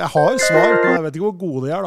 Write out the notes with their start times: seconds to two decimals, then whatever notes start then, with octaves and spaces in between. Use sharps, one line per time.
0.17 C5
0.39 D#5 F#6 A6 C7
0.54 F4 A#4 D#5 A5 A#6
0.70 A#4 C5 F6
0.83 C4 A#4 A6 C7